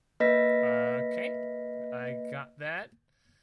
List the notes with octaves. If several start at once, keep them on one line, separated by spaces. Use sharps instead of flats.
A#3 B4 D#5 A#6 B6